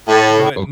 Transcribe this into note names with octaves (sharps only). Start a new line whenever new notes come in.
A2